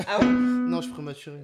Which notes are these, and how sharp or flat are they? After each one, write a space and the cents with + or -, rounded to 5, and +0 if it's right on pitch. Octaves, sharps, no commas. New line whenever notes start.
B3 +10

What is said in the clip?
Ah ouais? Non, je suis prématuré.